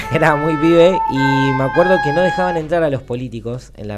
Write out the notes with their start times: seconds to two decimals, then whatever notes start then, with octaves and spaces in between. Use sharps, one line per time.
0.01 A4 A5
1.16 C5
1.74 G#5